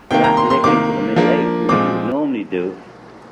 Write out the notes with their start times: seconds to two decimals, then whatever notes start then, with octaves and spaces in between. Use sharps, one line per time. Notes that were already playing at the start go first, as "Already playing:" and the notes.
0.11 C3 D#3 A#3 G5
0.24 A#5
0.37 C6
0.50 C6
0.64 C3 D#3 A#3 D6
1.16 F3 A#3 D4
1.69 A#2 F3 G#3 C4 D6